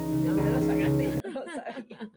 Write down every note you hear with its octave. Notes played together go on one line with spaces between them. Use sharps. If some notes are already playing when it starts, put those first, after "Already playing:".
Already playing: C#2 E3 D#4
C#3
C#2 D#4
C#2
C#3